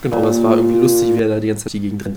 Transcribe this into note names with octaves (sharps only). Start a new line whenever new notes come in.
A#2 G4